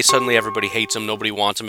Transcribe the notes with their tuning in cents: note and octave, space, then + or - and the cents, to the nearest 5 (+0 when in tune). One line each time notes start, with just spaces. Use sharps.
G4 +0 C#6 -45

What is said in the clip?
Suddenly everybody hates him. Nobody wants him.